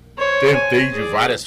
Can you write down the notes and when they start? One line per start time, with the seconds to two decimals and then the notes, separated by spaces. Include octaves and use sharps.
0.18 C5 C#5
0.54 G#5
0.94 G#4 D5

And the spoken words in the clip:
tentei de várias